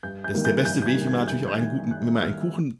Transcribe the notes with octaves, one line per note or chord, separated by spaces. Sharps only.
G2 G6
G6
D#3 G3 A#3
G6
F#6
G2 G6
G6
G#6
D#3 G3 A#3
G#6
G2 G6
G6
D#3 G3 A#3 G#6
G2 F#6
E6
D#3 G3 A#3 F6